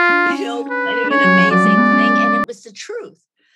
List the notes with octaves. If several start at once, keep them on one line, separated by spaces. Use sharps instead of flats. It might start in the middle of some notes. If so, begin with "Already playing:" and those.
Already playing: F4
D4
C#4
B4
D4
C#4 C#5
F#3
F3
F#3 D5
G#3
B3
C#4